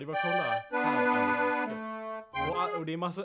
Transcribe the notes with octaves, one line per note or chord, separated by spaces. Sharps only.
D5 G5
B3 D4 B4
A3
D#2 C#3 G5 C6
G#4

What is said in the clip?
Det var kolla här Anders. Holy shit. Och, och det är massa...